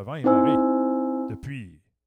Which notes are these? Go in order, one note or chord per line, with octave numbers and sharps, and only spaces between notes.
C4 D#4 E4 C5 G#5 E6